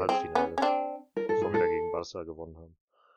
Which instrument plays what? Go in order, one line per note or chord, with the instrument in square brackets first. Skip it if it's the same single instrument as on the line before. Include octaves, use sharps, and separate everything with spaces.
[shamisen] C4 [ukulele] G#4
[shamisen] B3 C#4
C#4
C4 D4
[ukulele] A#4
A4
G#4
A4